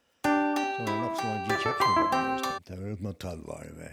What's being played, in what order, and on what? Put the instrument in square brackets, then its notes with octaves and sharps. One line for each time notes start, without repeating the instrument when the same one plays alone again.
[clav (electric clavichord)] D4 [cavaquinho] G4
[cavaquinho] G4
E4
G4
[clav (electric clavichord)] G4 [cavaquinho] D5
[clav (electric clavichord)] A4
[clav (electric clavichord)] G4 [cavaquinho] C6
[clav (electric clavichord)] E4
[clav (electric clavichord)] C4 [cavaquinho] G4
[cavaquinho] D5